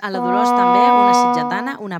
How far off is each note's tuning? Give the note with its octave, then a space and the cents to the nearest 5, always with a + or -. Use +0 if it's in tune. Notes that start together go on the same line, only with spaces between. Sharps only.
B3 -20